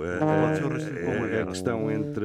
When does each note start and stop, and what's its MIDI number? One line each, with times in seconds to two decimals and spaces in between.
0.21 0.59 51
0.59 0.87 51
1.01 1.26 40
1.40 1.76 42
1.79 2.12 50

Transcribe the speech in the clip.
a- Pode ser o rastilho para uma a- a guerra. questão entre.